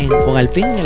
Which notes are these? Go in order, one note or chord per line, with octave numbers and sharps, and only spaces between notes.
F#4 A4 C#5 F#5
C#5 F#5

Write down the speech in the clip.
con Alpine en